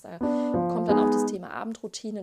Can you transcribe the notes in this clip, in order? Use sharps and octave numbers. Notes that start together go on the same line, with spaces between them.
B3 D4
F3
G#3 B3 D#4 G#4